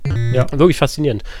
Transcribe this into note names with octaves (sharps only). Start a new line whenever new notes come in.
C#3
F#2
A#2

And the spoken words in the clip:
Ja. Wirklich faszinierend.